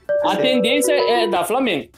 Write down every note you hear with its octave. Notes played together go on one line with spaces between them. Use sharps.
D5
D#4
D5
B4
B4
F#4
A#4 B5
F4